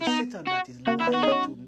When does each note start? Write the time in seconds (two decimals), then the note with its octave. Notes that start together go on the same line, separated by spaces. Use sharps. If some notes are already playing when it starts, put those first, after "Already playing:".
0.01 E4
0.07 B3 D#4
0.47 F#4
0.87 A#3 F#4
1.01 E4
1.07 B3
1.14 F#4
1.23 D#4 G#4
1.27 C#4 F#4